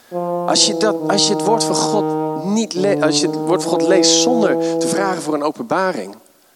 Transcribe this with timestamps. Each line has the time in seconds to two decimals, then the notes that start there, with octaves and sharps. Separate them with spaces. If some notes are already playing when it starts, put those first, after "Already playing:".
0.12 F3
0.56 E3
1.00 D#3
2.77 D3
3.20 D#3
3.64 E3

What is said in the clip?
Als je, dat, als je het woord van God niet als je het woord van God leest zonder te vragen voor een openbaring,